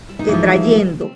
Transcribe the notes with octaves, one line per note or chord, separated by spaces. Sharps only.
E3 F3 G#3 D#4